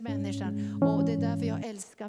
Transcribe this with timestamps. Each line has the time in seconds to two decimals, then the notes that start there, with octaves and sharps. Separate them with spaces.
0.08 G#2 C#4
0.45 G#3
0.82 E3 C#4
1.19 G#2